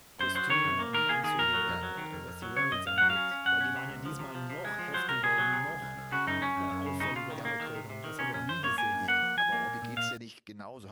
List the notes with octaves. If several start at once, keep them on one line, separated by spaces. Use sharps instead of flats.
F#2 C5
F#3 C5
D#3 C#5
F#2
A#3
D#3 A#4
A#3 G#4
D#3 G#4
F2 A#4
F#3
F2
F#3
D#3
F2
F2
F#3
C#3 C#5
F#2 D#5
F#2 F5
F#3 F#5
F5
C#4
C#4
F#2 F#5
C#4
C3
C#2
F3
C3
F3
C3
G#3
F3
F#3 C5
C2 A#4
C3 G#4
F#3
C3
C2
C2
C2
C#3 F#4
F#2 D#4
F#2 C#4
F#2
F#2
C#3
C#3 D#4
C#3 F4
D#3
A#3
D#3
C3
C3
D#3
C3 C#4
F2 C#4
F#2 C5
A#3 C#5
A#3 G#5
F#2
A#3 F#5
F3
F3 G#5
A#3
A#2
A#2
A#2 F5